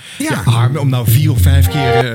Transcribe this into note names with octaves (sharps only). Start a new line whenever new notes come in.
A#2
A2
F2
G4 A#4 D5 F5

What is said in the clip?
Ja, Harm, om nou vier of vijf keer.